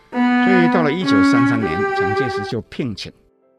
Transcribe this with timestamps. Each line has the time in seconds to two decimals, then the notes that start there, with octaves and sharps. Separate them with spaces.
0.14 B3
1.03 C#4
1.62 G4